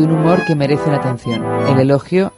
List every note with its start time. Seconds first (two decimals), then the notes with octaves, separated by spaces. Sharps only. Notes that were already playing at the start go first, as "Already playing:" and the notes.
Already playing: D3 F3 A3 C4
0.21 G#5
0.55 E3 G3 B3
1.24 A2 E3 G3 B3 C6
1.58 C#6